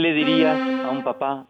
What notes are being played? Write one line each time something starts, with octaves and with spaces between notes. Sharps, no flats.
C4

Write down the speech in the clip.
le dirías a un papá,